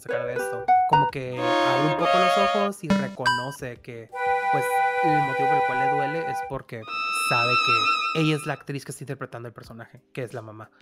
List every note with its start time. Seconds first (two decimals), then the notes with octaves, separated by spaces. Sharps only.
0.09 B4 C#5 D5
0.36 G4 B4
0.68 F#5
0.93 B4 A#5
1.37 D#4 F4 C#5
2.01 C#5 D#5 F5
2.90 G3
3.26 B5 G6
4.13 B4 G5
6.86 D#6 E6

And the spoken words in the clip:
sacar de esto como que abre un poco los ojos y reconoce que pues el motivo por el cual le duele es porque sabe que ella es la actriz que está interpretando el personaje, que es la mamá.